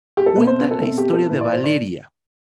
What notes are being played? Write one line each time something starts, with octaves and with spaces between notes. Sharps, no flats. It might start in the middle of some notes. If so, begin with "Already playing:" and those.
G4
A4
B2 A3 C4 B4
C5
B4
A4
B2 A3 C4 A4
G4
A4
A2 E3 A3 B4
D5
C5
D5